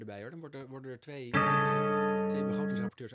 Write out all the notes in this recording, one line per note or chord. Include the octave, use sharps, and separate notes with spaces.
G2 C#3 C#4 A4 D#5